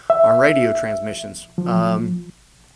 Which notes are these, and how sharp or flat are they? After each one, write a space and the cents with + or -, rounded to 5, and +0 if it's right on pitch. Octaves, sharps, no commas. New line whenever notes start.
E5 +5
F3 +15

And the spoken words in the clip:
on radio transmissions. Um,